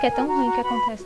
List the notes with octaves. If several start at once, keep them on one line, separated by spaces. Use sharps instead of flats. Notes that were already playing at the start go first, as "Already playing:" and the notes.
Already playing: G#5
A#4
F#4 A#5
F#4
F#4 B5